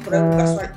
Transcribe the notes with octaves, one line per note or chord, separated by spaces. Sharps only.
E3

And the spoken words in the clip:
por algo casual.